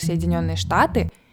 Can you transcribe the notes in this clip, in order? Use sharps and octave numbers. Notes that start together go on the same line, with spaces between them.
E3
E2
B3
F#2
E1
F#3
E2